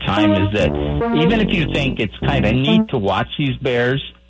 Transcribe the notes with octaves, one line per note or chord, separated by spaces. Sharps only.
D#4
D2
A#3
F#1
C2
A3